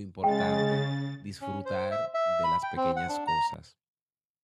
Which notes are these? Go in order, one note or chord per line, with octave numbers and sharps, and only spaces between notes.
C#3 G#3 G5 A6
C#4
C5
E5
E5
B5
G5
C4
F#5
D4
A#5